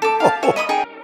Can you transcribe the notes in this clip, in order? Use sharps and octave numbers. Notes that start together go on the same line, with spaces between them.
A4 D6
F5 A5
C#5 E5
D#5 B5 D6 D#6
D#4 G#4 G5